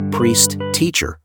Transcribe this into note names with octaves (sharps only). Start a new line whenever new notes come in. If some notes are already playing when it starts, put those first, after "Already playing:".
Already playing: G2 D3 G3
A#4
B4
B4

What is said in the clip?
priest, teacher,